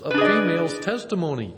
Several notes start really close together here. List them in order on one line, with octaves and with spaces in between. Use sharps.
B4 D4 G#4 D#5 D5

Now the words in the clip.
a female's testimony